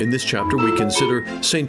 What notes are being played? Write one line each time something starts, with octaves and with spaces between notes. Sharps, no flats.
A#6
D#4 B5
E4 F4 A4 A#5 E6 E7
C#5 F#5
F4 G#4 A#5 B5 C#7 G7
A#6